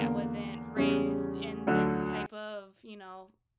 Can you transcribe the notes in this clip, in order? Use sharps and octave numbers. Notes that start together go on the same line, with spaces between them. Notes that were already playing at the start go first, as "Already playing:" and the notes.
Already playing: E2 D3 A#3
E2 C#3 G3 C#4
D2 D3 F#3